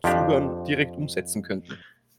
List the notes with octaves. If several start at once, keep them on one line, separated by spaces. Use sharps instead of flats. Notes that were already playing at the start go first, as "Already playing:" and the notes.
F2 F3 D4 G4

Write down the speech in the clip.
zuhören, direkt umsetzen könnten?